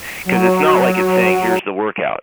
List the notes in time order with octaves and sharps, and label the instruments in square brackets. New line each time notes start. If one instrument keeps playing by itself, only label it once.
[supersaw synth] F#3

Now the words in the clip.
Because it's not like it's saying here's the workout.